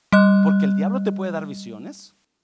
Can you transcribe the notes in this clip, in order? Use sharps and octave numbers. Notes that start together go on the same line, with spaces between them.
G3 D#5 F#6